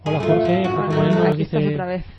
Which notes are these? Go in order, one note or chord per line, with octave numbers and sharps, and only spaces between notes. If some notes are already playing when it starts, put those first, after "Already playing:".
G#4
A3 F4
F3 C4
F#4
F#3 A3
G#3 A3 A4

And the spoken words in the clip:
Hola Jorge, Jorge Hola, Moreno nos aquí estás dice, otra vez.